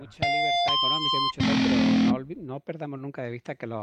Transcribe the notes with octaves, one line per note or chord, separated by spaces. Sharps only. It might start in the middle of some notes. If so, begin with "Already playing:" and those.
F5
C6
A3 C4